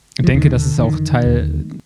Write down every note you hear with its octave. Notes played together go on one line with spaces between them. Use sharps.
F3
D#2 D3 D#3
D3
F2 D3 D#3
D#2 D3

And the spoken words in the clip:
denke, das ist auch Teil,